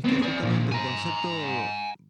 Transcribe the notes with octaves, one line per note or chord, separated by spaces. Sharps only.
B3 C4
G#4 D5
A#2 F3
G#5 A#5